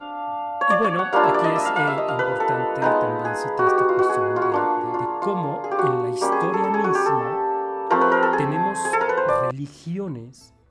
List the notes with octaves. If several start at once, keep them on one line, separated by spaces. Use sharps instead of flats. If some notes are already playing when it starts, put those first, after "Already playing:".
Already playing: D4 F5
C#5
D5
C#5
F#5
G3 A#3 D4 F4 F5
E5
D5
D#5
E5
F5
F5
E5
D#5
F5
B4
A4
G#3 B3 D#4
G#4
F#4
G4
F#4
F4
F#4
G#4
F4
F#4
A#3 D4 F4
F4
F4
G#4
G4
F#4
G3 A#3 C#4 G4
G#4
G#4
A4
A4
G#4
F#4
G4
A4
F3 A3 C4 A#4
B4
A#4
A4
G#4
G#4
A4
A#4
B4
C5
D5